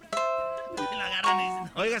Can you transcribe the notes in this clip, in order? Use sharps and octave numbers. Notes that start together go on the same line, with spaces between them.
C5 E5
B4 G5
F#4 A#5 C#6